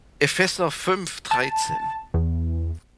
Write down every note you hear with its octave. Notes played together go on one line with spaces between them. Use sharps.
A5
E2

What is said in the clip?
Epheser 5, 13.